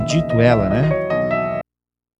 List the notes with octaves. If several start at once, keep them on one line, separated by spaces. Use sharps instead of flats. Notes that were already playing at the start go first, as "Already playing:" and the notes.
Already playing: E1 D#2 C#3 E5
D#5
E3 D#5
E5
F#3 D#5
D#5
C#5
B1 D#5
E5